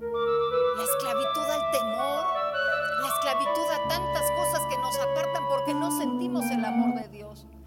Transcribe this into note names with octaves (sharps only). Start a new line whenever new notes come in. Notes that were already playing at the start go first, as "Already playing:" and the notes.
Already playing: A#4
D6
E6
D6
B4 E6
D6
E6
C#5 D6
E6
D6
E5
E5
F#5 C#6
E5 C#6
D5 E6
C#5 F#6
E5
D5 E6
F#6
E6
C#6
E5 D6
C#6
D5 B5
C#5
D4
B3
B3
A#3 G5
A#3 G5
F#5
B3